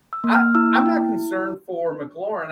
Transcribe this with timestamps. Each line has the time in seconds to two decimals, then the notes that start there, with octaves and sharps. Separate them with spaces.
0.13 E6
0.24 A#3
0.34 F6
0.55 E4 E6
0.75 G5
0.86 E4